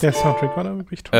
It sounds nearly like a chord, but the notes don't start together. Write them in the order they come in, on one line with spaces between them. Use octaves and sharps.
F4 D5 A4